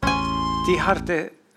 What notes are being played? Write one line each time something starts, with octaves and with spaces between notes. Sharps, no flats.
A1 E2 C#4 G#5 C6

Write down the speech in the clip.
de har det